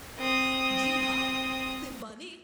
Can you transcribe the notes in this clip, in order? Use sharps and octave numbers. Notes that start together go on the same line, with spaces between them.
C4 D#6